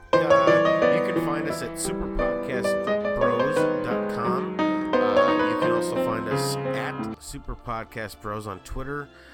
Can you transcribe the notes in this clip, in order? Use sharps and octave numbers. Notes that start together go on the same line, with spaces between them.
E3 C5
C#5
E3 D5
D#5
B3 D5
E3
E4
G3
B3 D5
G3
D5
G#3 D#5
D5
B3 C#5
C5
D#3 B4
G#3
F#3
D#4
B3 C5
C#5
D#4
B4
F3 C5
C4
C#3
C4
A2